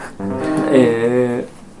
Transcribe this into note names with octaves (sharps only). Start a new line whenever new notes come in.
G2
C3
D#3